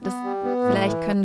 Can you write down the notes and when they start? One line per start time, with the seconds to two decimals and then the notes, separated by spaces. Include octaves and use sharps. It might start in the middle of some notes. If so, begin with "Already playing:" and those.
0.03 B3
0.24 G3
0.44 B3
0.64 A2
0.85 E3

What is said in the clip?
das vielleicht können